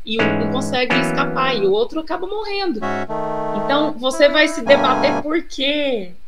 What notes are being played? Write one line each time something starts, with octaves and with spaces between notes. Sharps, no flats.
G#2 E3 G#3 C#4
E3 F#3 A#3 B3 C#4
G#2 C#4 F#4 C#5 E5
D#3 A3
E4
G2 B2 G3 A3 A#3 G#5